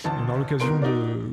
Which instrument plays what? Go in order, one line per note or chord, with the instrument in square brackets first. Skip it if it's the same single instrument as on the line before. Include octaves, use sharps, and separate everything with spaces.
[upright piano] A1 D2 A5
C2 B2 A#4 C6 D7
D4 D#4 F#4 A#4 D5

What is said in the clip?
Et on aura l'occasion de...